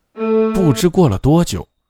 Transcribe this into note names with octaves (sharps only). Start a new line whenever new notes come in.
A3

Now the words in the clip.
不知过了多久，